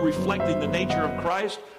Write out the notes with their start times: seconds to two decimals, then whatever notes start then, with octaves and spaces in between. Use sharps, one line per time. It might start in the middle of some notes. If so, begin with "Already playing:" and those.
Already playing: G1 C5
0.15 F#2 F#3 B3
0.40 G1 C5 E5
0.65 F#2 F#3 B3
0.90 G1 D#5 F#5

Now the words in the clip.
reflecting the nature of Christ